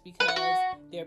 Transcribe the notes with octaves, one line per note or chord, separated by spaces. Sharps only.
B4
F#5
F#4